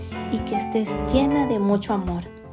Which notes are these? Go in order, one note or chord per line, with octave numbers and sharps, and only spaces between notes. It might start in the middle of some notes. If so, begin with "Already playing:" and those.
A3 F4 F#4 B4 B5
A4 G5
D3 G3 G#3 G#4 C#5 B5
A#4 B4